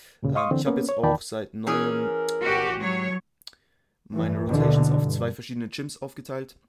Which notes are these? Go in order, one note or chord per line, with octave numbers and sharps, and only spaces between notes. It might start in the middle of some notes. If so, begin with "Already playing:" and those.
D#2 A#2 C#3
D#5 F5 C6 C#6 D#6
D3 E3 C4
A#3 B3 C#4
C#5
E2 D#3 D5 G5 A5 B5
E3 C#4 G#4 A#4
F#4 G4
F#3 C#5
G2 E3
D#2 B2 D3 E3
G2